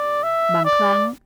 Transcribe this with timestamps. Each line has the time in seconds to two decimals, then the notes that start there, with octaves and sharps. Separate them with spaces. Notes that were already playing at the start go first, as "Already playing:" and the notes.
Already playing: D5
0.23 E5
0.65 D5